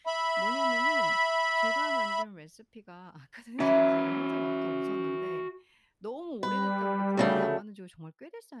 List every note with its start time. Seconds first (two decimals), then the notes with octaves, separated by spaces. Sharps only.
0.07 E5 B5
3.60 E3 F#3 C#4 E4 F#4 E5
6.43 G3 B4
7.17 D2 C#3 A3